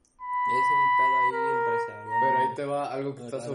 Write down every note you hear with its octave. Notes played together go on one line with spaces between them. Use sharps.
B5
A#4
A#5